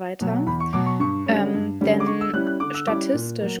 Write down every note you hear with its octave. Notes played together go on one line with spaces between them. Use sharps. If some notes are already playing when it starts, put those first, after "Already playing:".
B2 F#3
E2 B5
C#6
B2 F#3 D6
C#6
G2 C#6
D3 G3 C#4
G2
D3 G3 C#4
D6
D3 C#6
E6
G3 C#4 E4 F#6
F#6
D3 D6
E6
G3 C#4 E4 D6
A#2
F#3 A#3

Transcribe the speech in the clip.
weiter. Ähm, denn statistisch